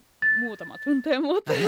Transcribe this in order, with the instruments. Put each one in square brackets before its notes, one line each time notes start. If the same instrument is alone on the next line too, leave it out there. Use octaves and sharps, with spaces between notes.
[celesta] A6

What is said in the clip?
muutama tuntee muut,